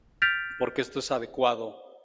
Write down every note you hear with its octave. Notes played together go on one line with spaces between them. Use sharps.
F6 G6 A6 B6 D7 F7